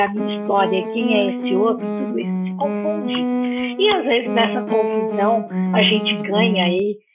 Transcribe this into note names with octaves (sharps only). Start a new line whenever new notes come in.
G#3
A3
B3
B3
G#3
F#3
G#3
B3
G#3
A3
G#3
F#3
G#3
F#3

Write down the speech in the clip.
a minha história, e quem é esse outro, tudo isso se confunde. E às vezes nessa confusão a gente ganha aí